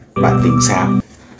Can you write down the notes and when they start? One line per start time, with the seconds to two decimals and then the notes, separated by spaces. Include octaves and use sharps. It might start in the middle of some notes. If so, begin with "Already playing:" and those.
0.16 B2 G3 B3 D6
0.31 E6
0.46 D6
0.75 B2 G3 B3 D6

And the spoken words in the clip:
bạn tính sao?